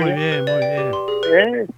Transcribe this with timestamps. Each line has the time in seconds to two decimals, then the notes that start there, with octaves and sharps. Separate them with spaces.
0.02 G5
0.17 G4
0.32 B4
0.47 D5
0.62 G5
0.77 G4
0.93 C6
1.08 G#4
1.23 B4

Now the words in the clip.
Muy bien, muy bien. ¿eh?